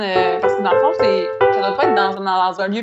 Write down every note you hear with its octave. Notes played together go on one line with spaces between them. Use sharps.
F#4 A4
G4 B4
A4 C5
A4 C5
G4 B4
F#4 A4